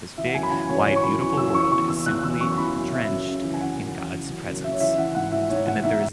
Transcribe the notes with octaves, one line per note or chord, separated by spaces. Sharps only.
E3 E5
F#5
F#2 G#5
B5
E3 G#5
F#2 C#5
E3 C#5
C#6
F#2 B5
E3 C#6
F#2 E6
E3 C#6
E2 C#6
E3 E6
E2 F#6
E3 E6
F#2 C#6
C#6
E3 B5
F#2
F#2 E5
F#2
C#3
E3
G#5
F#2 F#5
F#2
C#3
E3
F#2
F#2
C#3 E5
C#5
E3 E5
E3 F#5
G#2 F#5
E3 E5
G#2 C#5
E3 F#5
G#2 E5